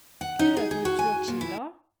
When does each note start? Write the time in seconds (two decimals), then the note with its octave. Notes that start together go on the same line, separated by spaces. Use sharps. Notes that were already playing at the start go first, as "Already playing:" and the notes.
0.21 F#5
0.39 D#4
0.57 G#4
0.71 G#4
0.85 F#4
0.99 G#5
1.28 A#2
1.41 E4